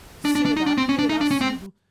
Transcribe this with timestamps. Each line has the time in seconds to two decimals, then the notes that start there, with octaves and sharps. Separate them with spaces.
0.25 D4
0.35 D4
0.45 D4
0.57 D#4
0.66 D4
0.78 C4
0.89 C#4
0.99 D4
1.09 D#4
1.21 D4
1.31 C#4
1.41 C4